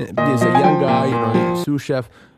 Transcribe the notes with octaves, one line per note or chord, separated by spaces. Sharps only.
A#2 D#5
F3 D#5
G#5
F3 G5
A#2
A#2
F3